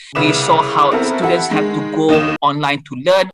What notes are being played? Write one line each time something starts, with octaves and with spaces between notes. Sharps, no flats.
C2 C#3 B4 E5 D6 E7
B3 C4 E4 F#4 A4 A#4
E4 G4 A4 E5 F#5
D#3 G#3
D#2 D#4 D#5 E7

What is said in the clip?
We saw how students have to go online to learn.